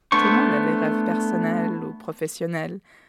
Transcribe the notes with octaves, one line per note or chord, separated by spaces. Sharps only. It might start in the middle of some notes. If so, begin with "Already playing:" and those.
A3 B3 D4 C5 C#6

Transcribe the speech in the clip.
Tout le monde a des rêves personnels ou professionnels.